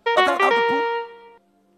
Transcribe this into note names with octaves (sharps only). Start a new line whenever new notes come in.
A#4
F#4
F4
G4
A#4